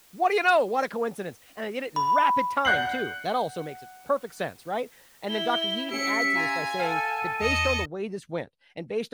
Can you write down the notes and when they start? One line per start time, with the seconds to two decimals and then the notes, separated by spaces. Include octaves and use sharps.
1.96 B5
2.65 F#5 F#6 G6 C7 F#7
5.29 E4 G7
5.91 C#4 G4 E5 C#7 D7
6.35 F5 G#5 A#5 C6 A6
6.79 A4 F5 F#5 F6 D#7
7.41 E2 D#5 A5 C#7